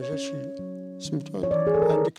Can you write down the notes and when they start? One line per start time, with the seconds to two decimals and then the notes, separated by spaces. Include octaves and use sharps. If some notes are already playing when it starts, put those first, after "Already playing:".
Already playing: C#5
0.13 C#4
0.59 F#3
1.05 D#3
1.43 C#5
1.51 E3 D5
1.67 G#4
1.74 A4
1.82 A#4
1.90 B4